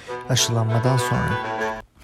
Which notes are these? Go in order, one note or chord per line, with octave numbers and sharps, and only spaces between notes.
B2 B3
B2
B2 A3
B2
B2 A3
B2
B2 B3
B2
A2 B3
A2
A2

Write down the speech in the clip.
aşılanmadan sonra.